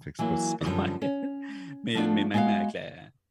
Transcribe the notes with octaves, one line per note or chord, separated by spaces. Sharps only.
E3 F#3 A#3 E4
F#2 D3 F3 G3
C#4
F3 A3 B3 C4 D4
G#3 B3 F#4 D#5 F5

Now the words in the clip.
Fait que c'est pas si pire. ouais. mais, mais même avec la.